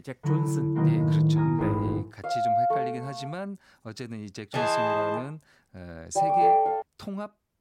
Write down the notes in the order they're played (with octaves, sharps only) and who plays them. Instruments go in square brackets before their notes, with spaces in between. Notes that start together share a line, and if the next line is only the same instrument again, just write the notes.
[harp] D3 F#3 E4
B2 D#3 F#3 A#3 C4
A2
G#5 A#5 D#6 F6
D#1 A1 G#2 E4 G#4
[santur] F5
A3
[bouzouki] E3 G#4 [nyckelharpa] C5 A5 [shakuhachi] D#5
[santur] G3
D6
A4
F5